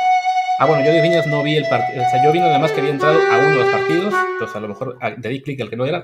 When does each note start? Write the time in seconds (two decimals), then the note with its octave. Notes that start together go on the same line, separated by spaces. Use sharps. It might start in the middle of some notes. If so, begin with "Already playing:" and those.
Already playing: F#5
0.62 E5
1.62 E5
1.74 F#5
1.98 F#5
2.11 F#5
2.35 F#5
2.60 A4
2.73 G4
2.98 F#4
3.10 G4
4.09 F#4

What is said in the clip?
Ah, bueno, yo de Viñas no vi el partido. O sea, yo vi nada más que había entrado a uno de los partidos. Entonces, a lo mejor ah, le di clic al que no era.